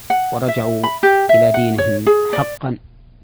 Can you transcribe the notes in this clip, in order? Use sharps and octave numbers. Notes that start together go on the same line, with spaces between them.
F#5
E5
B5
G4
E5
F#5
C#5
G#4
D5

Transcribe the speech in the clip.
ورجعوا إلى دينهم حقا.